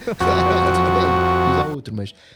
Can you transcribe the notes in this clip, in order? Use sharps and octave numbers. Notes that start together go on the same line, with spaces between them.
F2 F#4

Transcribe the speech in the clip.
é, tudo bem, usar outro, mas